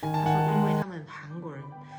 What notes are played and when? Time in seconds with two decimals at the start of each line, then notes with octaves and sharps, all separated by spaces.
0.02 D#3 G#5
0.14 A5
0.25 D#3 F#5 G#5
0.48 G#3